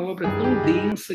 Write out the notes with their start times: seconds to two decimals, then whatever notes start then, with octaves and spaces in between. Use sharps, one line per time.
0.24 G2 D#3 G#4
0.44 G4
0.64 D#4